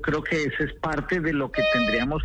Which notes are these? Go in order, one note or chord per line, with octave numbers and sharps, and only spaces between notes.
D#5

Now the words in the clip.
creo que esa es parte de lo que tendríamos